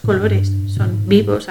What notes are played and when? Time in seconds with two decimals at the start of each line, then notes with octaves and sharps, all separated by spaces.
0.04 G#2
0.13 G2
0.77 A2
0.81 G#2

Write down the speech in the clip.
colores, son vivos